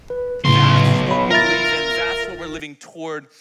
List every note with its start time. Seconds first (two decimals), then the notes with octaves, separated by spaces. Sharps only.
0.10 B4
0.45 B1 A2 C#3 C6
1.08 C#5 B5
1.30 F4 A#4 E5 A6